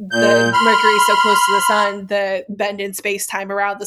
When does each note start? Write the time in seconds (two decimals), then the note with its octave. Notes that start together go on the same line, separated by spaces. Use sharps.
0.11 A#2 G6
0.53 B5 C6 F6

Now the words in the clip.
the Mercury is so close to the sun, the bend in space time around the